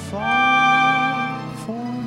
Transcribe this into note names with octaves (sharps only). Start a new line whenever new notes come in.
G5 D6